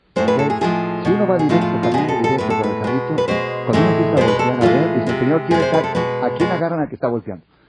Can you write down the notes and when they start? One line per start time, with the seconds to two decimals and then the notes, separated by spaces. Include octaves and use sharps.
0.16 A2 G#3 C5
0.28 B4
0.39 A4
0.50 G#4
0.61 A2 F3 G#3 G#4
1.05 B2 G#3
1.39 G#4
1.49 A2 F3 G#3 F4
1.61 F4
1.83 F4
1.94 B2 G#3 G#4
2.08 A4
2.24 A4
2.38 A2 G#3 B4
2.50 A4
2.63 B4
2.84 B2 G#3
3.18 B4
3.28 B2 G#3 C5
3.73 A2 E3 G#3
4.17 B2 G#3 C5
4.28 B4
4.39 A4
4.61 A2 E3 G#3 F4
5.07 C3 G#3
5.51 C3 G#4
5.54 G#3
5.62 C5
5.74 B4
5.84 A4
5.95 B2 G#3 B4
6.40 B2 G#3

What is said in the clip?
¿ok? Si uno va directo, caminando directo con el carrito, cuando uno empieza a voltear a ver, dicen, señor, ¿quiere taxi? ¿A quién agarran al que está volteando?